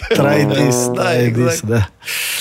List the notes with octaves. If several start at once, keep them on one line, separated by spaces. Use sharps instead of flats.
G#2
B2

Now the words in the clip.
Try this, Da, try exact. this, da.